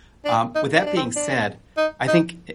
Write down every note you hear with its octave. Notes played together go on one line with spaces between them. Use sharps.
D4
D#4
D4
D4
C4
D4
D#4
D#4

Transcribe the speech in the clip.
Um, with that being said, I think